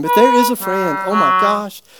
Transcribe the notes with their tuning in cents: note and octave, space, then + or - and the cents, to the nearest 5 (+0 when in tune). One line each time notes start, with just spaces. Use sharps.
B4 -30
G3 -35
F#3 +5